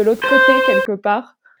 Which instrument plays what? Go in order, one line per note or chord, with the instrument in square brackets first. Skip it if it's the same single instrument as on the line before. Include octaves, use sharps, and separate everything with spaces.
[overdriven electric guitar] C5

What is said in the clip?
l'autre côté quelque part?